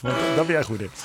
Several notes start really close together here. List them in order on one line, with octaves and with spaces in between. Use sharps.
C#4 G3 E3 E4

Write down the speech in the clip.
Want dat- daar ben jij goed in.